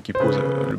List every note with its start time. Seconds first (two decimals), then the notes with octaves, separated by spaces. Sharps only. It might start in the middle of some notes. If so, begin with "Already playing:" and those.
0.15 C5
0.20 C#3 B4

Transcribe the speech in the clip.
qui pose euh, le